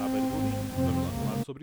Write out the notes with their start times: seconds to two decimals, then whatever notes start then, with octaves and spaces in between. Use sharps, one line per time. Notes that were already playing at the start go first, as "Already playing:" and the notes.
Already playing: C4
0.30 G#1 G#2
0.70 G1 F2 C3 C4
1.11 C#2 C3 A#3